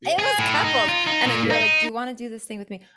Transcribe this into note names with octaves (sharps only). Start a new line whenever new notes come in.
G#4
A2
D#4
F4
D#4
A#2
D#4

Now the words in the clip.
It was couples. And then you were like, Do you want to do this thing with me?